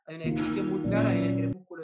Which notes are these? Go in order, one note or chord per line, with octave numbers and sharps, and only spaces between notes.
D#3 A#3 F4
A#2 F#3 C#4